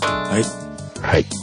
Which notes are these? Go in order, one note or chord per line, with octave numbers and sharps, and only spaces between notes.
G#3 A3 D4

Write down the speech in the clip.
はい。はい。